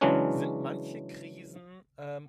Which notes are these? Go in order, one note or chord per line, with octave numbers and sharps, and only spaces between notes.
C#3 E3 F#3 G#3 C#4 D4